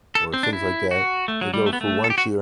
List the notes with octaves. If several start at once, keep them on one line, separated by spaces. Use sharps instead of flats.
A4
C4
D4
E4
F#4
A3
F#3
G3
A3
B3
A3
A4
G4
F#4